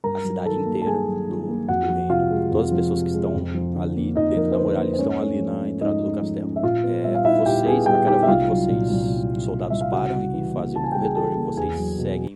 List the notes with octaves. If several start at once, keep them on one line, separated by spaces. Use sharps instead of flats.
G2 A#4 A#5
F#3
D#3 A4 A5
A#3
A5
G2 G#4 G#5
F#3
D#3
A#3
F2 F#4 F#5
F3
C3 F4 F5
G#3
F2
F3
C3
G#3
F2
F3
D3
A#3
F2 D#4 D#5
F3 A#4
C5
D3 B4
A#3
C5
G#2 C#4 C#5
A3
F3
C#4
G#2 D#4 D#5
A3
F3
C#4
E5
A#2 F4 F5
B3
G3 E5
F5
D#4 E4 E5
A#2 G4 G5
B3 G#4 G#5
G3 G4 G5
D#4 G4 G5
E5
C2 F4 F5
F#3
A#2
C2
C2
F#3
A#2
C2 E5
F5
C#3 F#4 F#5
G3
E3
A#3
C#3 A5
G#5
G3 G5
G#4 G#5
E3 A4 A5
A#3
E2 G#4 G#5
F#3
B2